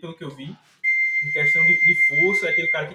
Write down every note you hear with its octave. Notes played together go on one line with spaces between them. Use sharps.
C7
C7